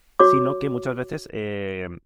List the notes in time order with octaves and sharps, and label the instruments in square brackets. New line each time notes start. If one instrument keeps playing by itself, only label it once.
[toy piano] F#4 C#5 D6